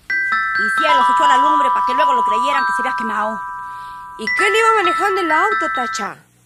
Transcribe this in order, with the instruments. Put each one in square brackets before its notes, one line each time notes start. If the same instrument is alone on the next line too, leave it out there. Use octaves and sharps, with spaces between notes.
[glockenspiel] G6 B6
E6 A6
G6
E6
B5
D6
B5
D6
B5
D6
E6
G6
B6
E6 A6
E6 A6
G6 B6
E6 A6
E6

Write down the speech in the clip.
Y cielos echó a la lumbre para que luego lo creyeran que se había quemado. ¿Y quién iba manejando el auto, Tacha?